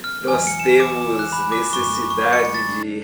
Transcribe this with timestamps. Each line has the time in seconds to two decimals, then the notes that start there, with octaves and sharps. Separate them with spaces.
0.04 F6
0.28 G#5
0.47 C#7
0.60 E7
0.80 D6
1.19 F#6
1.32 B5
1.52 D6
1.73 C#6
2.10 C#6
2.33 C#7
2.54 A6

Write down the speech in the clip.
nós temos necessidade de